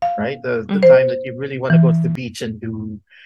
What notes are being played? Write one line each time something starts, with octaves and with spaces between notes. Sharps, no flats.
F5
C5
E3